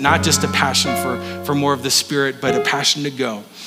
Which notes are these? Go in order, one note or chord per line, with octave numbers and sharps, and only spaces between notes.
F#2 A2 G#3 C#4
D3 G#3
F4 C#5 F5
G#4 F5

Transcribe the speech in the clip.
Not just a passion for, for more of the Spirit, but a passion to go.